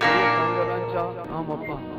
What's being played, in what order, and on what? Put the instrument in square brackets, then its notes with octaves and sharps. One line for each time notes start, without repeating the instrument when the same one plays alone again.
[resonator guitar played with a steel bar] A#2 A#3 D4